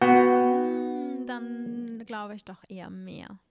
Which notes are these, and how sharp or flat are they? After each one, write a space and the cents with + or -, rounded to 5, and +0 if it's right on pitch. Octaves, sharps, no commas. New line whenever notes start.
B3 +0 F#4 +0 G5 +0